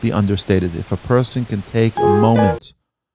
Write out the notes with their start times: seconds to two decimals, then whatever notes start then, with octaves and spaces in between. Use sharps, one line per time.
1.97 F4 G4 G#4 G#5
2.36 F4 A#4 B4 D5 G#5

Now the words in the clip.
be understated. If a person can take a moment